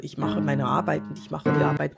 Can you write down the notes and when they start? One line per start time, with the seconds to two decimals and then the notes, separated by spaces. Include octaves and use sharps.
0.22 G#2
1.46 D3